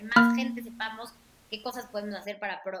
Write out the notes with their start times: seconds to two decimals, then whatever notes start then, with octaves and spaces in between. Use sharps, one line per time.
0.16 A#3 B5 F6 F#6